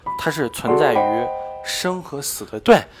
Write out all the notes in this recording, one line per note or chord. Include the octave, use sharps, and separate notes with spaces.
B5
F#4 G#4 A4 D5 F#5 C6
C5 D#5 F#5 G5 B5